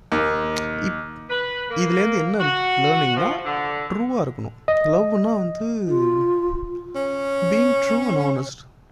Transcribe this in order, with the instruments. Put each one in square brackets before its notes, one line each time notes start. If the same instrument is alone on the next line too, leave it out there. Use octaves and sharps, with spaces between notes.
[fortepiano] D#2
[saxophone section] B4
A#3
F#4
F3
D3
[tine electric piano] D#5
[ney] F4
[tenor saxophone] C#4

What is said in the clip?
இப் இதுலேருந்து என்ன லேர்னிங்னா ட்ரூவாக இருக்கணும். லவ்னால் வந்து பீங் ட்ரூ அண்ட் ஆனஸ்ட்